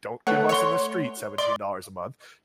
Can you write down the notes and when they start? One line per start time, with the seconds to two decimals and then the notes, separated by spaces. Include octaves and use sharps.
0.27 A3 B4 C#5 F#5
0.49 C#5 C6 C#7
1.38 D5 C6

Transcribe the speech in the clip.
Don't give us in the street $17 a month.